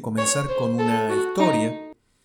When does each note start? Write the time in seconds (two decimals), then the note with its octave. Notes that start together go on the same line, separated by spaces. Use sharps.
0.18 C#5
0.48 C5
0.78 A4
1.09 F#4
1.39 D#4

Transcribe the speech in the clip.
comenzar con una historia